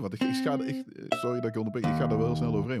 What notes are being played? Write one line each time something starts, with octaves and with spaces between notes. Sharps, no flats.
C4
E5
D#2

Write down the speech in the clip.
Want ik, ik ga, ik, sorry dat ik onderbreek. Ik ga er wel heel snel overheen.